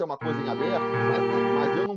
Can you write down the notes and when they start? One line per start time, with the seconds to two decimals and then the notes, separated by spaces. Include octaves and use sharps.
0.21 A#2 G4
0.58 G3 A#3
0.94 A#2
1.30 G3 A#3
1.66 A#2